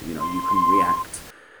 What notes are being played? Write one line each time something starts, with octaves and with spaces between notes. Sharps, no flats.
C6